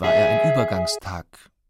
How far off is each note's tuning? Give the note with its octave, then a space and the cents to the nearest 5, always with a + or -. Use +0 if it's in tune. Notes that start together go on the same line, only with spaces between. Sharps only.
G#4 +10 E5 -5